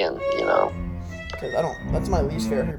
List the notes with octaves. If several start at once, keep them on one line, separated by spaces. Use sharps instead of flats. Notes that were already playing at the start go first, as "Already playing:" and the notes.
C#5
F2
E5
A#6
C2
A2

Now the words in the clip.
and you know. Because I don't. That's my least favorite Harry